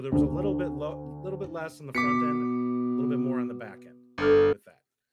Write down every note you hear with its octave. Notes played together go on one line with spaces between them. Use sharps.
D2
B2 D6 B6 C#7
G1 D4 A4 F6